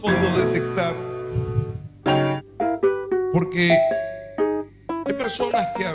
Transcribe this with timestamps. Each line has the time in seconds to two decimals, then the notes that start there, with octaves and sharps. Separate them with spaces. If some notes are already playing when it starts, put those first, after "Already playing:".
0.07 F#1 F2 G#6
0.35 B2 A3
2.06 C#3 F#3 C#4 D#4 G5 F7
2.60 E4 A#4 F5
2.83 G4 B4
3.11 F#4
3.70 E5 G5
3.91 C#5
4.38 D#4 G#4
4.89 E4
5.06 C#4
5.24 G4
5.40 G#4
5.54 F5
5.75 A#3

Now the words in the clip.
podido detectar porque hay personas que a